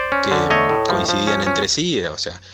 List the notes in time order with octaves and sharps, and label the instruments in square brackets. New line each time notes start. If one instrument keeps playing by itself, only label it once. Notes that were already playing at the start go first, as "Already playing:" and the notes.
Already playing: [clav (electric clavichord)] C5 D5
C#4
D3
A3 C#5 D#5
A2
F3
F3
C#4
C#4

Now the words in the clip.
mm, coincidían entre sí, o sea,